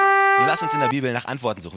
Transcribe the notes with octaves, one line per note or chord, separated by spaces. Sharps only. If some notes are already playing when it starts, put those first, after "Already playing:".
Already playing: G4
A4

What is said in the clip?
Dann lass uns in der Bibel nach Antworten suchen.